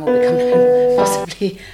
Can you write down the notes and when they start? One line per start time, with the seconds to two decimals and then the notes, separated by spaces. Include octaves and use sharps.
0.07 B3
0.52 B3
0.98 G3